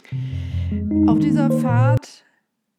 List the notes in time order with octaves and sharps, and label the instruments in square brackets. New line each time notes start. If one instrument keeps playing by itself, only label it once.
[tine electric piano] C3
F2
F2
G#3
D#4
D#3
A#3
C5
A#2